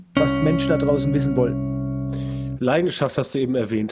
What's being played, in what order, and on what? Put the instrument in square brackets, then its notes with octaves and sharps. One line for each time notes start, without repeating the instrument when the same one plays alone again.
[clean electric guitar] C2 C#4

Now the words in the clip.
was Menschen da draußen wissen wollten. Leidenschaft hast du eben erwähnt.